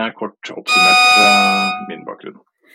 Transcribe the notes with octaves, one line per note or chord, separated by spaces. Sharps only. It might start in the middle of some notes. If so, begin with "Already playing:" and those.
F#5 D#6